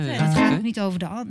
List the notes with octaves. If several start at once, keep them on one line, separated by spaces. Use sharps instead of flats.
D#3
A3 C4 D#4